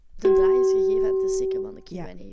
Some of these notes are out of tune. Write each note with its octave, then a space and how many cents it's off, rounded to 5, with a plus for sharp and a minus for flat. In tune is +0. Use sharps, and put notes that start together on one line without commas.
G4 -45